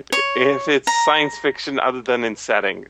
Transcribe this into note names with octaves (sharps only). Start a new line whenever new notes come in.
C#5
A#5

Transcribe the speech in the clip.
if it's science fiction other than in setting.